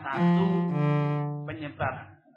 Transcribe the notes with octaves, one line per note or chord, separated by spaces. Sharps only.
F3
D3